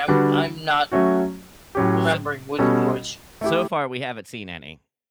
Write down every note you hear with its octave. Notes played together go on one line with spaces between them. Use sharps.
D3 G3 D4 F#4 B4
F#3 A3 C#4 F#4
A2 F#3 C#4 G4
B2 G3 C#4 F#4 A4
A3 E4 G4